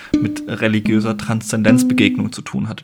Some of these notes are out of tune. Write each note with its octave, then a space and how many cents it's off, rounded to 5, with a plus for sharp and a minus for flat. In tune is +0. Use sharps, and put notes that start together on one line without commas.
D4 +30
G#3 +10
B3 +40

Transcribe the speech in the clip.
mit religiöser Transzendenzbegegnung zu tun hatte.